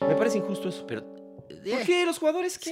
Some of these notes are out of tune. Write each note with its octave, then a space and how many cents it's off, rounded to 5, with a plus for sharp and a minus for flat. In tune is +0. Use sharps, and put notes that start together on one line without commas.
G3 +0 C#4 +0 A4 +0